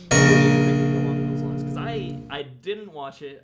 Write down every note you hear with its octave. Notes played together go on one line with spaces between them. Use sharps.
A#1 C#3 A#4 C#6